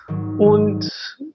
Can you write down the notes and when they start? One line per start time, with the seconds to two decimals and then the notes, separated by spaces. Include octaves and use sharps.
0.08 G#2 D#3 F#3
0.42 G#2 D#3 F#3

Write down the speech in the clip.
Und